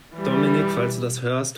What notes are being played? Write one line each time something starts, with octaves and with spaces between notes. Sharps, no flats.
E3 G3